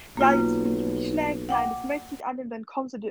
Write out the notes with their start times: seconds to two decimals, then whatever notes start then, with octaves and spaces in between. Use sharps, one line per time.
0.17 B1 A#3 F4
1.49 F#5 G5 D6